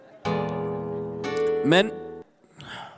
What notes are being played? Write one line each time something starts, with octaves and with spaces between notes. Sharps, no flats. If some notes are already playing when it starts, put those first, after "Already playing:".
E2 A#2 G#3 D5
D4 F#4 A4 D5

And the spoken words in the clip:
Men,